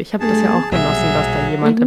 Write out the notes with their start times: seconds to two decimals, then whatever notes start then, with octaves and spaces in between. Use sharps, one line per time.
0.20 G2 G#4 A5
0.72 B1 A#2 F#3 G3 G#4 E5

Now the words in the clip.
Ich habe mhm. das ja mhm. auch genossen, dass da jemand mhm.